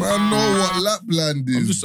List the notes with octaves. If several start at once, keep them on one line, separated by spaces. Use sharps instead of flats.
E3
C#3
F#3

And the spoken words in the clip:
Man, know what Lapland is, I'm just.